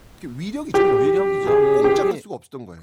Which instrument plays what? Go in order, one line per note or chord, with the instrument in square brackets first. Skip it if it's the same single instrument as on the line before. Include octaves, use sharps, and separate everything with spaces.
[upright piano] G4
G#4
G4